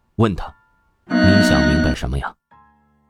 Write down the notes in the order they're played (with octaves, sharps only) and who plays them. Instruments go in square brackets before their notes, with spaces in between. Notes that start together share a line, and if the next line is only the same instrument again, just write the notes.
[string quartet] F#3 D#4 F#6 [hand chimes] A#3 B3